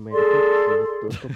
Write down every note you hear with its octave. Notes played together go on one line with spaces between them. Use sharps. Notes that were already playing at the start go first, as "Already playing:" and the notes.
G#4 A4 D5 C6